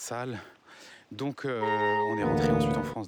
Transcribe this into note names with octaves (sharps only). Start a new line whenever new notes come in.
G#4 A#5
A1 D2 A#3 B3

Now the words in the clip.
salle. Donc on est rentré ensuite en France